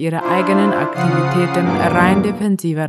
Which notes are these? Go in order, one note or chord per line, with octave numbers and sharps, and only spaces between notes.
D4 E4 F4 C5
C#3 F3 F4 F#5 D#6 C7
E2 G2 B2 F#3 A#3 D6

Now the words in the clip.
ihre eigenen Aktivitäten rein defensiver